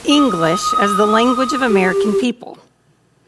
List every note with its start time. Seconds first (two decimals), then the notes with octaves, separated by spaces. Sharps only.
0.10 D#6
1.69 G4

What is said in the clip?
English as the language of American people.